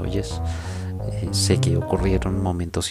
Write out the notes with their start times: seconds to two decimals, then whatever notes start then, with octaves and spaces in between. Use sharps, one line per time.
0.05 A#1
0.31 E2
0.64 F#2
0.99 G#1
1.26 G2
1.51 C3
1.81 D#4
1.98 A#1
2.29 G#2